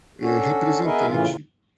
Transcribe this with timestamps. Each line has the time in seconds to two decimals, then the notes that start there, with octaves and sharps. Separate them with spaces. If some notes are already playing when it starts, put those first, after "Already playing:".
0.22 C#4 D4 F#4 A4
0.85 B3 G#4 A#4 B4 D#5 E5
1.08 A2 C#3 E3 F4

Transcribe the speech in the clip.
é, representante